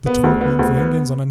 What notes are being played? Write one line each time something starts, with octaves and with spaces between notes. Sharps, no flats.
B3
D2
B3
D2
B3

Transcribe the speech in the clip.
betrunken irgendwo hingehen, sondern